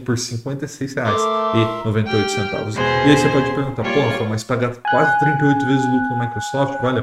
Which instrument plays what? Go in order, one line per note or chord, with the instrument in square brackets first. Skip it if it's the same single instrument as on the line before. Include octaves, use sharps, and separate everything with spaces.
[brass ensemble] A3 [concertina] A#4 E5 C6 [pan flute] D6
[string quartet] G4 G5 F6
E2 B2 G#4 C5 C6
G3 A#3 F4 C#5 D5
[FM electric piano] G#5 F#6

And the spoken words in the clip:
por R$ 56,98. E aí você pode perguntar, porra, foi mas pagar quase 38 vezes o lucro no Microsoft, vale a